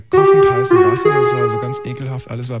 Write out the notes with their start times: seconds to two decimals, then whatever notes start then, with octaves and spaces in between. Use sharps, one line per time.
0.13 F#4
0.18 G4
0.70 F4
0.76 F#4
1.05 G#4